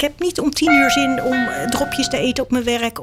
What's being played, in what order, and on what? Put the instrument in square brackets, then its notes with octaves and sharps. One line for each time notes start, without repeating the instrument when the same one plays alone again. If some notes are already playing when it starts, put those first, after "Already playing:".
[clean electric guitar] C2 F#5 [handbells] F5 F6
[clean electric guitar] C2 F#4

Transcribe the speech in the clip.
heb niet om tien uur zin om uh, dropjes te eten op mijn werk.